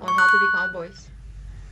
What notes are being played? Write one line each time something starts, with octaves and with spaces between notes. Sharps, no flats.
C#6
F#6
F#6